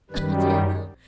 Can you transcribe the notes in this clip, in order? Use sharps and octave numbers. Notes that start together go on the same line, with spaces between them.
F#2 D#3 G3 B4